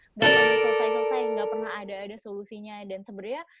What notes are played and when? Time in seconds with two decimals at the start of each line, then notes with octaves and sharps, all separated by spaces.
0.22 A4 A#4 D5